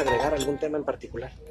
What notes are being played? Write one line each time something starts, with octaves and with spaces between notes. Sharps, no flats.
C4 A#5